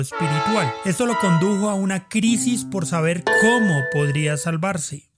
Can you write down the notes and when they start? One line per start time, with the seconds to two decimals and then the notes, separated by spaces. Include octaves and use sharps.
0.13 C#4 E4 A4
1.08 D#4 A#4 E5 B5
2.27 C3
3.27 A3 B4 A6